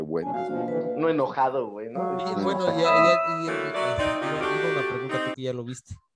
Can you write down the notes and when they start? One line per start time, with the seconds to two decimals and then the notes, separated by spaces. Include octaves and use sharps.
0.23 B2 C#4 D4 G#5
0.34 F#4 F5
0.48 A#1 B2 F3 F5
0.68 D3 E3 B4
1.95 F#3 F5
2.43 C#5 B5
2.84 E5 B5 D#6 E6
3.47 D3 E3 F#3 A3 A#3 E4
3.75 F#3 D5 E5
3.98 C4 D#4 D5
4.21 C3 D#4 F4
4.41 A3 D4 F#4 G4
5.10 C4 D#4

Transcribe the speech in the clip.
buenas, güey. No enojado, güey, ¿no? Oye, no, bueno, no, ya, ya- y en- y- ah, iba, iba una pregunta tú que ya lo viste